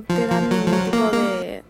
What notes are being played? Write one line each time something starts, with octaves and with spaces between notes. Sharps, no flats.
F3
F3
F#3
F3
F#3
A#3
A#3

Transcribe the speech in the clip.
te dan ningún tipo de,